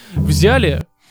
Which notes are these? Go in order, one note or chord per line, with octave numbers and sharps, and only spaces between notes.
E2 D3 G3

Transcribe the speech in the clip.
взяли